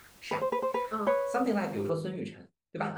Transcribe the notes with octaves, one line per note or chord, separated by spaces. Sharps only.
B4
C5
B4
C5
B4
B4 C#5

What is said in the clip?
傻，嗯，something like，比如说孙雨晨，对吧？